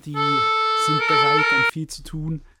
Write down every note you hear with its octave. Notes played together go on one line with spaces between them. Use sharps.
A4
A#4
A4
A4
A#4